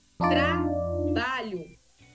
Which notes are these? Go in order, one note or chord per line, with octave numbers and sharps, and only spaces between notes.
F2 D4 D#4 F4 D5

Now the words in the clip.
trabalho.